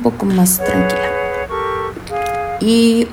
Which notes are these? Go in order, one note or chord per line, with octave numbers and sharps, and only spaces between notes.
G#4 B4 C#5 F#5
G4 A4 A#4 C#6
G#4 F5